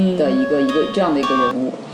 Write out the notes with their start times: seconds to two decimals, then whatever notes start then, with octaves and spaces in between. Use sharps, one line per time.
0.23 C#5
0.69 D#5
1.23 C#5 D5 G5 D6